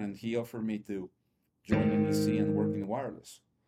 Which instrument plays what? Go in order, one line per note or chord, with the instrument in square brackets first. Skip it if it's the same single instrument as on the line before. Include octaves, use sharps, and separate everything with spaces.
[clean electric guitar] G#2 D#3